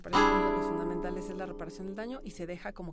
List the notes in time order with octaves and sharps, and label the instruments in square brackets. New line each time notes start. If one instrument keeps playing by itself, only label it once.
[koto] G3 C4 D4 E4 G#4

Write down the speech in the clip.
parece que uno de los fundamentales es la reparación del daño y se deja como